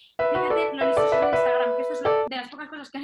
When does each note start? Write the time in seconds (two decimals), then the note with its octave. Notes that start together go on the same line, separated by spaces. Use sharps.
0.19 B4 E5
0.35 F#4 B4
0.50 A4 D5
0.81 B4 E5
0.97 A4 D5
1.12 B4 E5
1.22 D5 F#5
1.33 B4 E5
2.05 A4 D5